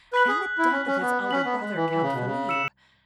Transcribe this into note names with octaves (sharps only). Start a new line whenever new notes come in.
B4 F#6 B6 F#7
G#4
E4
C#4
C#4
B3
B3
C#4 F#6 B6 F#7
B3
G#3
E3
E3
C#3
B2
C#3
E6 C#7 E7